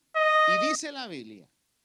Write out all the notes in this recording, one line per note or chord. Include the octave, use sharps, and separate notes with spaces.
D#5